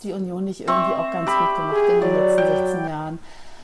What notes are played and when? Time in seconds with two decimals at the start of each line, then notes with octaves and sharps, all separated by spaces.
0.67 C4 E5 C#6
1.27 G4 B5
1.72 G#4
2.02 F#3 D5
2.38 G5